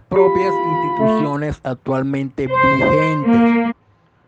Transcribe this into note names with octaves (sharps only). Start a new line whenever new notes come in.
F4 G4 B5
A3
C5
A#3